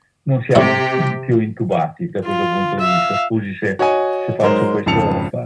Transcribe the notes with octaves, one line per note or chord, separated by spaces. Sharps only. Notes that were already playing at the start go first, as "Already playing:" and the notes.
A2 C3 G3 G4
F4
E5 F5
F#4 C#5 D#5 G#5
G#2 F#3 G#3 A#4 C5
G#1 F2 C#3 A5 C#7 F7